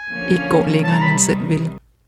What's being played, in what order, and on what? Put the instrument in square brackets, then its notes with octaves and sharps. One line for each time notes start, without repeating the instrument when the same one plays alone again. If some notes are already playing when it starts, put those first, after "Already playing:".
Already playing: [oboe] G#5
[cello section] D3 F3 A#3 C#4
[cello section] C3 D#3 G3 [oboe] A5
[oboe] A#5
B5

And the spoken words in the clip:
ikke går længere, end man selv vil